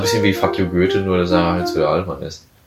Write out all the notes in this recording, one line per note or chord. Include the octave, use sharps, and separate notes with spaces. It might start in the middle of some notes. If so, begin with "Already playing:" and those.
A#4
F4
G4
G4
D#4
F4